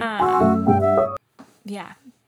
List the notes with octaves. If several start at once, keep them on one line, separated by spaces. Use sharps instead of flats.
F#4 G#5 C6 E6
F#2 A3 E5
G2 F#5 G5
E5
C#5 D#6